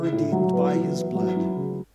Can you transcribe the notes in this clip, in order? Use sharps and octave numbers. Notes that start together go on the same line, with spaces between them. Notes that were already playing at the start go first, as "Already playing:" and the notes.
Already playing: C#3 E4
A2
F#3
B3
E3
B3
F#3
E4
C#3